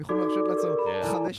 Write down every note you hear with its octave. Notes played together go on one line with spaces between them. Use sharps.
D#4 F#4 A4 D5 D6
G4 A#4 D5
B5
A#5
A5
E4 A4 D5 G#5